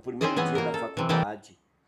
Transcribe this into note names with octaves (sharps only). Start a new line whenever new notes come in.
C4 C#4 G#4 C5 D5 D#5
E3 B3 G#4 D#5
A#3 A#4
A4
C3 E3
E3 A#3 G4 A4 D5 D#5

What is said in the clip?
primeiro dia da faculdade,